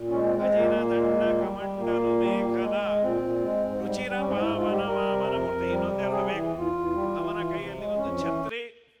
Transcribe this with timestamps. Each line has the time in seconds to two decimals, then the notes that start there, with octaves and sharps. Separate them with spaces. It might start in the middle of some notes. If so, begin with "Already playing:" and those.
Already playing: A#2
0.08 G#3 C#4
0.24 C4
0.34 G#3
0.39 C4
0.54 A#2 A#3
0.75 A#2
0.96 G#3
1.15 A#2
1.36 G3
1.57 G3
1.77 A#2 A#3
1.99 A#2
2.20 G3
2.40 A#2
2.60 G#3
2.81 G#3
3.02 A#2 C4
3.22 A#2
3.42 G#3
3.64 G#2
3.83 G3
4.04 G3
4.18 C#4
4.25 G#2 C4
4.40 E4
4.46 G#2
4.57 F4
4.66 G3
4.72 G4
4.86 G3 A#4
5.08 C3
5.29 F2
5.50 F2
5.69 G3
5.90 C3
6.10 G3 G#4
6.27 E3 G#4
6.52 E2
6.58 F4
6.73 E2
6.93 G3
7.14 E3
7.34 E3
7.56 C3
7.76 G#3
7.96 F2 C#4
8.18 E3